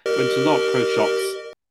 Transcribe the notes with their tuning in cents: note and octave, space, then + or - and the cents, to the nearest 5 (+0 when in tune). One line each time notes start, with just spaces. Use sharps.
G4 -30 A#4 +0 D#5 -40